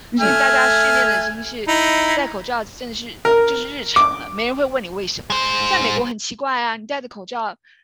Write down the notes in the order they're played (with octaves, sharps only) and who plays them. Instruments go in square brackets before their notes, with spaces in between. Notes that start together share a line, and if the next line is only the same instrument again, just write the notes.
[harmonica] A3 G#5 F6
D#4 E4
[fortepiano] A#4
D6
[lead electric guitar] G#3 C5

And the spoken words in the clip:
所以大家训练的已经是戴口罩，真的是就是日常了，没人会问你为什么。在美国很奇怪啊，你戴着口罩，